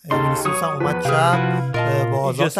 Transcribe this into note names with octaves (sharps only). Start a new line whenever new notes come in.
D#2 C#3 D#4 A4 C6
G2 F#3 C#5 D#6 F7
E2 F3 B4
C3 G4 G#4 F5 F6
F3 E4 F#4 B4
A#2 F4 A#4 D#5 A5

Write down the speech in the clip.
وینیسیوس هم اومد چپ با آزاد